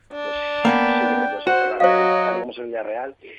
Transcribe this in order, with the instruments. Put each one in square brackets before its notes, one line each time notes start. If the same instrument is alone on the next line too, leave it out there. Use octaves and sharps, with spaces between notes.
[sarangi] D4
[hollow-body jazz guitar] A#3 B3 C#4 [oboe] G5 [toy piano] D6
[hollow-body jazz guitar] F#4 [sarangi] C5 [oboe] F#5
[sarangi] F#3 [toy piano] C5 F5 [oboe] D#5